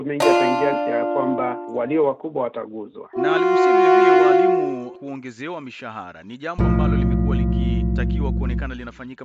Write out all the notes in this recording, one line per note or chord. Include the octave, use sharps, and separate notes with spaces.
D4 F4
F4 F#4
B1 A2 F3